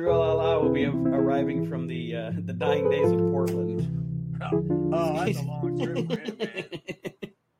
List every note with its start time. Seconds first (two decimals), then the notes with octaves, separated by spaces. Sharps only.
0.07 E2 B2 G#4 B4
0.44 G#4 B4
0.62 C4 E4
0.81 D2 C3 E3 B3 D4
0.94 C4 E4
1.05 C4 E4
1.18 E4 G#4
1.55 G#2 E3
2.29 G#2 F3
2.61 B4
2.67 A4 C5
2.85 G#4 B4
2.99 B4
3.03 G#2 F3 F4 A4
3.78 D2 C3 E3
4.52 E2 D3 F3 E4 G#4
4.70 D4 F4
5.26 C2 C3 E3
5.63 D4 F4
6.00 E3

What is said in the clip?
Ooh La La will be av- arriving from the uh, the dying days of Portland. Oh, that's a long trip for him, man.